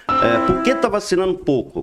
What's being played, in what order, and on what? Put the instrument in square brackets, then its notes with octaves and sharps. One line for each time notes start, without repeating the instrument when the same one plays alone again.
[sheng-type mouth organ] C4 [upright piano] E6
[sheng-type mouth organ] E4
E4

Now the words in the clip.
é, por que está vacinando pouco?